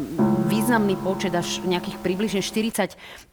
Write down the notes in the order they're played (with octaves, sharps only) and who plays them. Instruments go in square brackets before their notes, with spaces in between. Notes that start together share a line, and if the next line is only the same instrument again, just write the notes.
[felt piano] C#2 A2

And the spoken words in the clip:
významný počet, až nejakých približne 40%